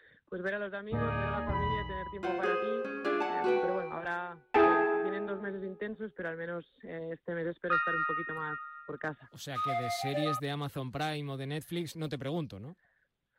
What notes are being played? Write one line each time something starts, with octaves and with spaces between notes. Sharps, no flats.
D2 A2 A#3 D#4 G#4 D5
B1 E2 D#3 B5
F4 C5 F#5
G#4 C5
C#4
D4 F4 G#4 E5
F#5 A5
F#4 B4 G5
E4 G#4 A4 G5 A5
D#6 F6 A#6
D#6
F5
F5
G5
D5
D#6